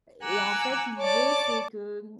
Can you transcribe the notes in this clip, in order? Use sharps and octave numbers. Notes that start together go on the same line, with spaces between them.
F#5 G#5 A#5 D6 E6 F#6
C#5 D5 A5 D6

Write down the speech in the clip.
Et en fait, l'idée, c'est que